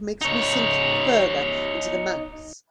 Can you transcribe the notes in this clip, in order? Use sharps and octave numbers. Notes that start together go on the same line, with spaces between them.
D#4 C#5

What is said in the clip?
makes me sink further into the mass